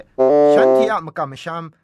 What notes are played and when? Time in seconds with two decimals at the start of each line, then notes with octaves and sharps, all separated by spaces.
0.19 C3
0.30 D3
0.57 C3